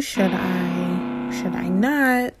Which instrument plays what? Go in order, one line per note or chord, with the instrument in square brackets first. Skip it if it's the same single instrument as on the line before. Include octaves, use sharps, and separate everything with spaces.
[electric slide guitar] B3 C#4 F4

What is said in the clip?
Should I, should I not?